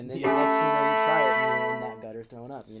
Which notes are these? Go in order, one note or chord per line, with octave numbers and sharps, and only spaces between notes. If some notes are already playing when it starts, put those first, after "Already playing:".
A3 C#4 G4 B5